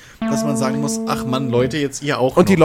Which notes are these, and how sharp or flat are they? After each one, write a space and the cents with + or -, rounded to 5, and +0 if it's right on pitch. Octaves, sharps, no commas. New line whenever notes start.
A3 +30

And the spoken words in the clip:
dass man sagen muss, ach Mann, Leute, jetzt ihr auch und die noch.